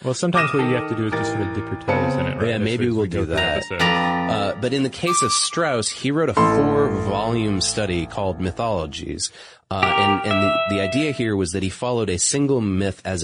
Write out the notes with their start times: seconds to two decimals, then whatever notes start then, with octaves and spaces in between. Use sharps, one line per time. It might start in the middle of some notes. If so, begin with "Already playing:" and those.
0.35 D6 D#6 F6 A#6 D#7 E7
0.59 D#3 A4
1.12 A1 A#4 A6
1.88 C#3 B3 C4 A5 C#7
3.37 A#5
3.79 F2 B4 D5 A#5
5.07 D6
6.37 A1 A4 C6
9.83 G4 A#4
10.31 E5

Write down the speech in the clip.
Well, sometimes what you have to do is just sort of dip your toes in it, right? Yeah, maybe we we'll do that. Uh, but in the case of Strauss, he wrote a four-volume study called Mythologies, uh, and and the the idea here was that he followed a single myth as